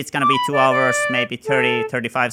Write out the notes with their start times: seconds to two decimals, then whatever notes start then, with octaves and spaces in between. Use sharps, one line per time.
0.21 D6
0.33 B5
0.52 D5
0.70 D5
1.46 A4